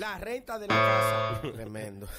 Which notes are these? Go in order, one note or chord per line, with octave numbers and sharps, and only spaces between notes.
A2 C5 C#5